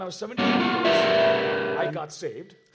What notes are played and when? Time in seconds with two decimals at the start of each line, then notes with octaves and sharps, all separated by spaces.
0.38 G3 A#3 B3 C#4 F#4
0.60 F4 F#4
0.85 G4 A#4 B4 D5 E5